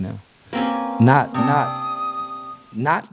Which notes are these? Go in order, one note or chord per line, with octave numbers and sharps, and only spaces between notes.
A#3 C4 C#4 B4
C3 D4 D#6